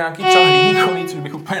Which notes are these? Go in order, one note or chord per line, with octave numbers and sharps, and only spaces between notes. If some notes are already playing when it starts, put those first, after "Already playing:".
F#4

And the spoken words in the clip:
nějaký třeba hliníkový, což bych úplně